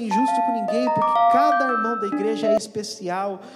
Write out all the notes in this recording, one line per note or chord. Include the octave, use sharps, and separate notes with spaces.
A5
F5
D#5
A#5
D6
F5
D6
G6
E6
D4
E5